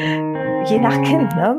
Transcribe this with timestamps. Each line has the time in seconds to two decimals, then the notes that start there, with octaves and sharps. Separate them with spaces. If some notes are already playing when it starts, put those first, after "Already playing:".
Already playing: D#3
0.35 C4
0.77 C#3
1.19 A#3